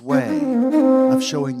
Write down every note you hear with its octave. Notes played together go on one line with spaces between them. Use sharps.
C4
D#4
D4
C4
A#3
C4
D#4
C4